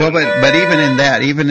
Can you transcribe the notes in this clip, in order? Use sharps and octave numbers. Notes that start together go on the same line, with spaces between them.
B4 D5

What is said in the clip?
well, but but even in that, even